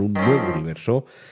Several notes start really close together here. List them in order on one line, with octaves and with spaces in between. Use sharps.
D#3 C#4 C4 F3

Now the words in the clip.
un nuevo universo,